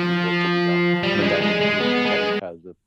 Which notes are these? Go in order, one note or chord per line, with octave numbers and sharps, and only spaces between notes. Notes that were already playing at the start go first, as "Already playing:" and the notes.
Already playing: F3
G3
G#3
G#3
G#3
B3
G#3